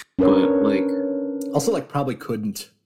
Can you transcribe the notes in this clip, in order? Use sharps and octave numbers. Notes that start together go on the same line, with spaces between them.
C#4 D4 A#4 B4 C#5